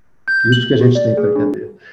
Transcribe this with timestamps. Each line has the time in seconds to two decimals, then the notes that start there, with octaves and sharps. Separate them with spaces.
0.28 G6
0.52 F#7
0.81 G4
0.95 D5
1.17 G#4
1.35 D4